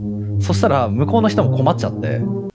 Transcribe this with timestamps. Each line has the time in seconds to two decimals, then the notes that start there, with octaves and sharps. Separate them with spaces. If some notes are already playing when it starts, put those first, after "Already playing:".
Already playing: G#2
0.34 G2
0.76 G2
0.98 G2
1.18 G#2
1.38 C3
1.59 A#2
1.80 G#2
1.91 G#2
2.01 A#2
2.22 G3